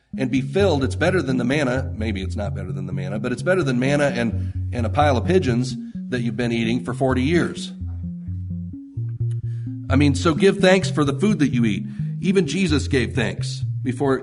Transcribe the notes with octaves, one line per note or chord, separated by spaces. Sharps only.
G#3
C#3
F#2
F#2
C#3
F3
C#3
F2
F2
F2
C#3
C#3
C#3
G#3
C#3
C#3
F#3
F#3
F#2
F#2
F#2
F#2
F#3
C3
A#3
F#3
C3
C3
F3
C3
F2
F#3
F#3
F2
F3
F#2
F3
C#4
A#2
A#2
A#2
C4
F#2
C4
G#3
F3
C3
C3
D#3
C3
G#3
D#3
G#3
C#4
F2
C3
C3
C3
A#2
C#4